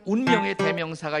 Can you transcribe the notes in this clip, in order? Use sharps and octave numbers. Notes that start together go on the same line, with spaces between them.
F3
G3